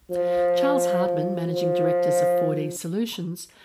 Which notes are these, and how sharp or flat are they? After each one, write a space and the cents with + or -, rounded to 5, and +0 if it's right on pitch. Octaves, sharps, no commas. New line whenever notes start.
F3 +10
F3 +15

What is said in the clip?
Charles Hardman, Managing Directors of 4D Solutions,